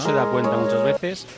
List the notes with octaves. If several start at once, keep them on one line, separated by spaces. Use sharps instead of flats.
G#3 A#4
G#3 C#5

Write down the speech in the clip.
se da cuenta muchas veces.